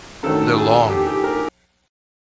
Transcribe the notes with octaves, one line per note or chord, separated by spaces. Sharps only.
F#2 D#3 F#3 A3 A4
G#4
G4
G4
A#4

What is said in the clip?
they're long.